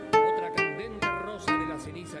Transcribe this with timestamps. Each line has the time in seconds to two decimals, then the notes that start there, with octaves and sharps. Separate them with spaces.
0.13 A4
0.58 G4
1.02 F4
1.48 D#4